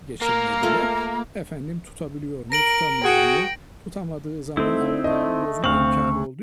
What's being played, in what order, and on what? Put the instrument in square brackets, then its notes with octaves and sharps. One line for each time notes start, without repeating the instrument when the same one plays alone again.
[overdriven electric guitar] A#3 [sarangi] A#4 [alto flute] A#5
[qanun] A3 F4 A4
[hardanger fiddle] A#4 [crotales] A#6 D7 F#7
[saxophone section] F#4 G#4 [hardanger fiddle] G5
[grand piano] A3 [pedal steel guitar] C4 D#4 E4
[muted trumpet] A3 [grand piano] D#5
[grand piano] D2 F#7 [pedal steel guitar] C4 F5 [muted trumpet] C#6